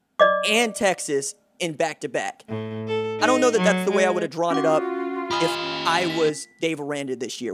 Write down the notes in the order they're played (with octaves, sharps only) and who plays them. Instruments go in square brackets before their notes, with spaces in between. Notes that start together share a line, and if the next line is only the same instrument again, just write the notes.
[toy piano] D5 D#5 D6
[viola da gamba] A2
A4
D#4
F#3
G#3
[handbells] C#4 F#5 [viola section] F4 [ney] F#4
[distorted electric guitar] G4 D#5 [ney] G#5 [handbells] B5 D#6 F6
[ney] C#4
[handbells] B6